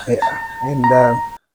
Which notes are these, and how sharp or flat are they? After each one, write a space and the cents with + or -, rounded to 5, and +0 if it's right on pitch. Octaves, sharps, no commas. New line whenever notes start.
A#5 -45
A#5 +0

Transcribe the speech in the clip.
yeah, and um,